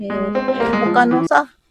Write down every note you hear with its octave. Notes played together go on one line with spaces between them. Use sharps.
G#3
C4
C4
A#3
G#3
F3
E3